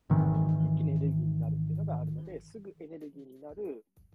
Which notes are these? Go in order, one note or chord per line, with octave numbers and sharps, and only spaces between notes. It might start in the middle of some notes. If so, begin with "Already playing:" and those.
G#1 D#3 E3